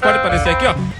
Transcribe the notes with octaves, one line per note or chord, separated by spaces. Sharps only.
C4 F5 F6
B1 E2 D3 F5
C4 B5
C#3 F#3